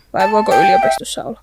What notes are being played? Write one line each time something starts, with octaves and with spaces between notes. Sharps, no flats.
A5
G5
E5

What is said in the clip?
Vai voiko yliopistossa olla?